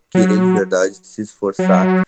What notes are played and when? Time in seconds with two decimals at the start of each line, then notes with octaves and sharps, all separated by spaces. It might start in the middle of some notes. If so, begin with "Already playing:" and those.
0.15 F#3
1.59 F#3